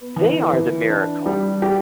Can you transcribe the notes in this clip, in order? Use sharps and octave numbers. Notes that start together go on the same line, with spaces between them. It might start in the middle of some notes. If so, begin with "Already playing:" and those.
Already playing: B3
E3
E3
D4
G3
G4